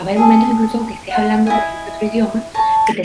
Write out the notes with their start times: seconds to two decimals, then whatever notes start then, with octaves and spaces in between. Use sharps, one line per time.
0.16 G#4 A4
1.11 F#5 C6
1.47 E4 D#5 G#5
2.54 C#5 A5 A#5